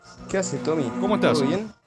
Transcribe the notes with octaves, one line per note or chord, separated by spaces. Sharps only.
B2 F#3 B3